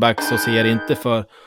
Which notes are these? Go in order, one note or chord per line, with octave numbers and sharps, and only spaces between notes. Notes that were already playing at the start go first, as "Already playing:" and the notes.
D#3 D4 D#4 G#4 B4 G6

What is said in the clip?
back så ser jag det inte för